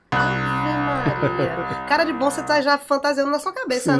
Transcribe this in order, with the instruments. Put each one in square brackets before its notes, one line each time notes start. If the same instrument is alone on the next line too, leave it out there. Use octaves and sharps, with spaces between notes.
[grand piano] C2 F#6